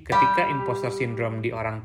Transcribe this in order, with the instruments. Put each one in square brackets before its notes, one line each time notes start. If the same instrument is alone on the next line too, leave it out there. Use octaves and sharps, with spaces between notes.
[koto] G3 G4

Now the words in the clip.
ketika imposter syndrome di orang